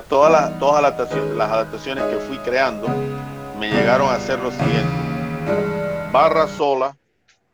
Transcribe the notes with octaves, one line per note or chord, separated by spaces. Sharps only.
E3 G3 B3 D#4
D#3 G#3 C#4 G#4 B4
G#3 D#4 G#4 C#5 E5
C#3 G#3 B3
C#2 B2 G3
D#2 C#3 E3
G2 E3 G#3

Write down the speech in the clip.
uh, todas, las, todas las, adaptaciones, las adaptaciones que fui creando me llegaron a hacer lo siguiente. Barra sola,